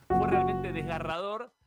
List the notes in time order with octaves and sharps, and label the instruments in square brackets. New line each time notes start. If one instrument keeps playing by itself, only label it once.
[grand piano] F#1 F#2 F3 A#3 [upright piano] F#4
[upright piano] F#4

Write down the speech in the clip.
Fue realmente desgarrador.